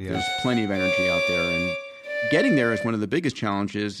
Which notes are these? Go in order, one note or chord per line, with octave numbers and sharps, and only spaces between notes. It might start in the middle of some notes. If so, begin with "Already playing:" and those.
F#5
C#5 D6
D5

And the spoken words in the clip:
Yes. There's plenty of energy out there, and getting there is one of the biggest challenges.